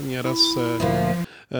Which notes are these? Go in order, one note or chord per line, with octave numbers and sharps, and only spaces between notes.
E4
D2 A#2 F3 A#3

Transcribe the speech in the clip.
Nieraz e,